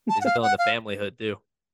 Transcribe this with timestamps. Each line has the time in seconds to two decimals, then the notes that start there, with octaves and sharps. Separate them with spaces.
0.09 A5
0.21 F#5
0.25 F5
0.42 F#5
0.58 F5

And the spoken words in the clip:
he's a villain to familyhood too.